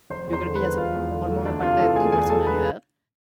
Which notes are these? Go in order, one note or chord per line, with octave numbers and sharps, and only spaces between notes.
F1 C5 C6
E2
C5 C6
D3
B4 B5
G#3
E1 F4 F5
E2
D3
A3
D2 D4 D5
C3 F4 F5
E3 A4 A5
D2 G#4 G#5
E2 G#4 G#5
B2 A4 A5
G#3 B4 B5